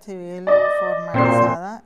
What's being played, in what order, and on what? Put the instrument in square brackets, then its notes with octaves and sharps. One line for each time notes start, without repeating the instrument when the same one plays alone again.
[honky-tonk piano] D5 D#5
[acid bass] A#2 [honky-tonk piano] C4 C5 C7